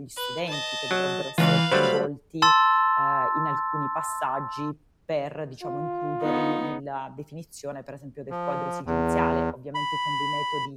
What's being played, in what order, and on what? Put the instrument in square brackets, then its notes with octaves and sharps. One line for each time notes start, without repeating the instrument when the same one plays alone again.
[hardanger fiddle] B4
D#5 A5
[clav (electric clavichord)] F#3
[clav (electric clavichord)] C#2 F4 [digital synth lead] E3 [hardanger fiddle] B4 F5
[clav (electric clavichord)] F#3 G3 A3 [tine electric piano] C5 [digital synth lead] B5
[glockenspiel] A5 C6 E6 A6
[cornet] F4
[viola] B3 D#4
[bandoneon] F3
E2
B5